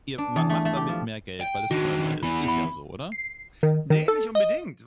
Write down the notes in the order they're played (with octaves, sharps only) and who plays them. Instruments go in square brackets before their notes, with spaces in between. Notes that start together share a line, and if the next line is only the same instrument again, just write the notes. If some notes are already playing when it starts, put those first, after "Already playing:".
[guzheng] D4
E2
A3
A3
G4
F3
[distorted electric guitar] G5
[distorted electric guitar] D#3 D4 [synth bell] F#4
[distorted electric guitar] E2 E3 [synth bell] B5
[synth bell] B5
[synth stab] C7
D#3
D#3
A4
D#5